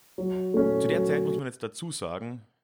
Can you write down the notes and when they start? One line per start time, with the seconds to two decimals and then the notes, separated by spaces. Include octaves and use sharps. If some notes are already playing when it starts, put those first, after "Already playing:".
0.18 F#3
0.54 A3 C#4
0.91 F#3